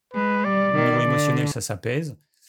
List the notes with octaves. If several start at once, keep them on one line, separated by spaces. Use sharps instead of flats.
G#3 B4
G3 D5
D#3
D3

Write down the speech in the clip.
au niveau émotionnel ça s'apaise